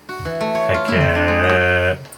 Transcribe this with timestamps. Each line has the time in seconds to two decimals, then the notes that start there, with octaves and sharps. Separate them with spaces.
0.09 F#4
0.25 E3
0.41 A3
0.55 C#5
0.74 F4
0.88 E4
1.01 C5
1.15 D4
1.28 G#3
1.44 D#5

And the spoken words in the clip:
Fait que. euh,